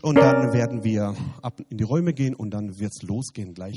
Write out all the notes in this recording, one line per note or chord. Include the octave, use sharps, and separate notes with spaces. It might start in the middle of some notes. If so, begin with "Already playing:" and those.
C#4 A#4 D5